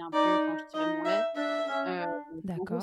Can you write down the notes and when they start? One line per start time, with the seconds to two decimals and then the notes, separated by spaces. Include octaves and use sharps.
0.12 D#4 D5
0.74 D#4 D#5
1.05 E5
1.35 D4 E5
1.67 C#4
1.97 D4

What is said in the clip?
un peu quand je tirais mon lait. D'accord.